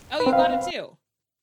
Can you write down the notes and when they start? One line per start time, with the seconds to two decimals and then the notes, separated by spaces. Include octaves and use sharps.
0.20 B4
0.26 C4
0.33 F5